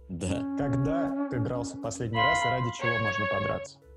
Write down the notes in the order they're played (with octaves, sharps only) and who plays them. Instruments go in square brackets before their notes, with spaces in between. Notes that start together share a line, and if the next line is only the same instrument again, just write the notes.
[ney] C#4
[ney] F5 [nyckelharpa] B5 C6
[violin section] C#5